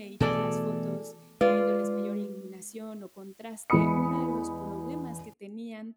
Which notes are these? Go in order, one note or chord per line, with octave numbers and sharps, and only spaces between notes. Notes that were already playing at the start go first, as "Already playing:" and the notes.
B2 E3 A3 G#4 A4 D5
G#3 F4 B4 D5
E2 E3 G#3 B5 D#6 C#7